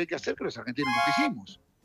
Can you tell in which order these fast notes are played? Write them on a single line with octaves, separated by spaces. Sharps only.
C6 G#5 C#6 F5